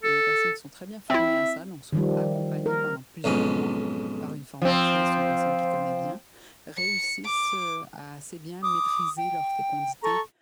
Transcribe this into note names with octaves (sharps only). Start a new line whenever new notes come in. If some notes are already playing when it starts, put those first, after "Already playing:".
A4
C4 E4 E5
D#3 F3 G3
A#4
B1 F2 G#2 C#4
F3 C4
C#7
D6
D6 D#6
G5
A4 A#5 C#6